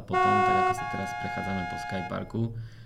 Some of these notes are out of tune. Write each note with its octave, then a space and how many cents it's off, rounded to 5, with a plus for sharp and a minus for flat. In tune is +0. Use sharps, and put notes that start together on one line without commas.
F#4 +0 F5 +35
F5 +30 G#5 +0